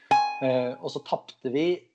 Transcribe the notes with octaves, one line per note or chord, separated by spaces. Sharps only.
G#5